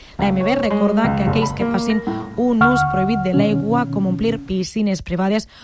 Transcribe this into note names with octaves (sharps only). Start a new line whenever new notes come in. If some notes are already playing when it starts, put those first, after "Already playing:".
C#2
C#5
G#3
C#2
F#1
B5
A#3
A#6
A2
D#2 D3 F#5 C#6 F6
B2 D#3 C#4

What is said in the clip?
La MB recorda que aquells que facin un ús prohibit de l'aigua, com omplir piscines privades